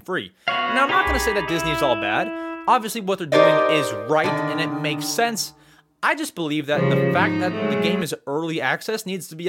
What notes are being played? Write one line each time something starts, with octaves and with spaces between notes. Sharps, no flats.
B3 F#4 C#5 F5
D#4 G4 G#4 B5 D6
E4
D#4 G4 A#4 C5 D5 D#5
D3 D#3
C#3 F3 G3
G#2 D#4
F#3 G#3 A3